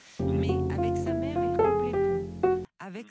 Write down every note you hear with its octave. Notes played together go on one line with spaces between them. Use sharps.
F1 F2 C#3 G4
F#4
F4
E4
F4
A4
G#4
G4
F#4